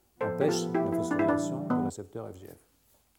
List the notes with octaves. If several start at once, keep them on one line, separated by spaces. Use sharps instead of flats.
A2 F3 B3 A4 C5
G4
F4 A4
E4 G4
E4
D4
E4
A2 E3 G3 D4
B3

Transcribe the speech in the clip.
empêche la phosphorylation du récepteur FGF.